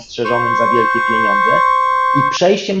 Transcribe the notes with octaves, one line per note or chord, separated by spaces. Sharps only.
C5 C#6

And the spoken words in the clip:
strzeżonym za wielkie pieniądze. i przejściem